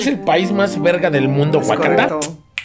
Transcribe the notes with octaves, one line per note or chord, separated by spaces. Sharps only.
G3
A#3 F4
A#2
G3 D4
D#3
G3 D4
C3
G3 C4 D#4
D3
F3 G#3 C4 F4